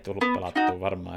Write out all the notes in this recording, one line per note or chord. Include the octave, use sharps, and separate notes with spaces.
B3
D#4 F#4